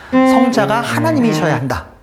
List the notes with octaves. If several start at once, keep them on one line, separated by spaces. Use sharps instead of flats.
C4
C#3
A#2
D#3